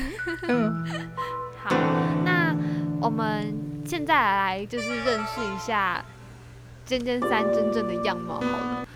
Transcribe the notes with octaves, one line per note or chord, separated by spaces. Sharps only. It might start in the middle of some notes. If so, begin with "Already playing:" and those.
F#6
E3 E6
B4 C6 E6
D3 E3 A3 C4 F#4 B4
D5
C#4
E5
A4
F4
A#3 F4 G4 D5
B3